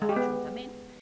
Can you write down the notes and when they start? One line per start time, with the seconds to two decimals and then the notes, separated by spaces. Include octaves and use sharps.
0.02 G#3
0.09 G4
0.16 B3